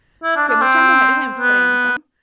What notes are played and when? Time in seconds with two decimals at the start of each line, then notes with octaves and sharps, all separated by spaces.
0.24 E4
0.36 D4
0.49 D4
0.62 C4
1.38 B3